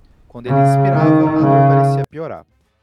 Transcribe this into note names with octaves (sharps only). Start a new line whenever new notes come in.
C#3
D#3
C#3